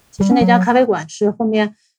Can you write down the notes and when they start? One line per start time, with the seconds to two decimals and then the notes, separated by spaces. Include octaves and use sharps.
0.21 G3
0.31 C#4
0.41 F#3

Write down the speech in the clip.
其实那家咖啡馆是后面